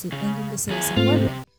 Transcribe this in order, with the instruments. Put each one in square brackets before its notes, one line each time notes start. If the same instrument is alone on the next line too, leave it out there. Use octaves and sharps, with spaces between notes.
[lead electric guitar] C#3
D#2 G#4
[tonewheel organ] G#2 A3 C4 [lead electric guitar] F4
[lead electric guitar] C3